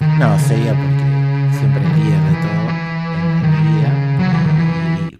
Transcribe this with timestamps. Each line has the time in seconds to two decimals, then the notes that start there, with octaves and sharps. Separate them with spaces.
0.01 D#3
0.40 C#3
1.84 E3
1.91 D#3
2.29 E3
2.68 E3
3.43 D#3
3.82 C#3
4.19 F#3
4.32 E3
4.46 D#3
4.58 E3